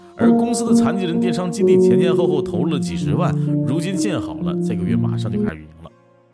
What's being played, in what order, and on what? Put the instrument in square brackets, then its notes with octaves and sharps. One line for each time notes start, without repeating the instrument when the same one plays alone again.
[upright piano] A#3
A#3
A#3
F#3
F4
F3
D3
D4
D#4
F3
A#2
G#3